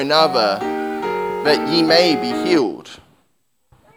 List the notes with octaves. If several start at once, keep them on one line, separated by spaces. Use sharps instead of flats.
F#3 F#4
A#3 D#4 G4
F#3 G#4 A#4
A#3 D#4 G4 A4
F#3 F#4 G#4
A#3 D#4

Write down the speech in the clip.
another that ye may be healed.